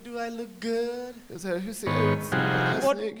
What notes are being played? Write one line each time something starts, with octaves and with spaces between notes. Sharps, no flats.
G#2 D#3 B3 C#5
C3 F3 G3 D#4 F#4 G#4